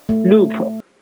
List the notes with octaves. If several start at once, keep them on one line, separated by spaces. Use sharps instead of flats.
A3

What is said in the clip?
loop，